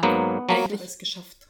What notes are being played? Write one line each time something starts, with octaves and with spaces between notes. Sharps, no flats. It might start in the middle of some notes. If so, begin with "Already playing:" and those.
G#2 F#3 A#3 B3
F#3 A#3